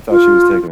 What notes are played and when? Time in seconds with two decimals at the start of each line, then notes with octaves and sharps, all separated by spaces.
0.10 F4